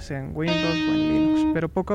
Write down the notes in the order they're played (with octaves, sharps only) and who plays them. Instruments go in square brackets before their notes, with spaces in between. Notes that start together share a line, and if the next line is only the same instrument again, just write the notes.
[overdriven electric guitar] D#4